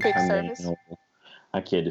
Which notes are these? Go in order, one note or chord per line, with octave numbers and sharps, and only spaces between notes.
G5 A6 C7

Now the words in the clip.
também service. o aquele